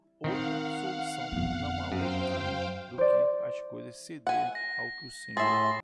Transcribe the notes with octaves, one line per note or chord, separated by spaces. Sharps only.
D#3 C4 F5 F#5
F2 B3
F#2 C5 F5 G5
C5 D5
F#5 G#5
A#6
A2 G#4 E5 C6 A6